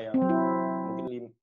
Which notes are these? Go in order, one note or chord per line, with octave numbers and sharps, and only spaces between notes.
C4
F#3
E4